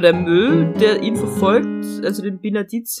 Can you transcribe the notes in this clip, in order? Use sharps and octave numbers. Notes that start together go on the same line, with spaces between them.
E2 G#2 E4 G#5
E3 G#3 C#4 D4 F4 G#4
G3 C#4 E4 D5 D#5
G#2 C3 G#4
G#3 D4